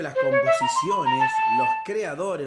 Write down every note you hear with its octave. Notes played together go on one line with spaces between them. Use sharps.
C5
C#5
E5
A#5
C6
B5
A#5
A5
A5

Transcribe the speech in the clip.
las composiciones, los creadores,